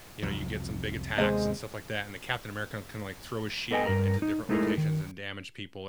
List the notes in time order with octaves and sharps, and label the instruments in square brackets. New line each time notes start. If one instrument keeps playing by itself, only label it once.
[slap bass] C2 F2 F#3
[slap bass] D#2 C3 B3 [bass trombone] G#3 [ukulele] C5 D#5
[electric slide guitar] B3 A4 B4 D#5 G5 G#5
G2 A#4 A#5
D#4
G#3 A3 D#4 E4 G#4 A#4
D#3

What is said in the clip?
you know, you get some big attacks and stuff like that. And the Captain America can like throw his shield into different locations and damage people